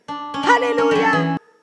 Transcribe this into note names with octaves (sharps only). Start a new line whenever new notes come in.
D4
C#4
D4
C#4
F#3 G3
E3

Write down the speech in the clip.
Alléluia!